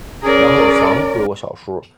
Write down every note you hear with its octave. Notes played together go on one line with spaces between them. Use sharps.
C#4 G#4 A#4 D5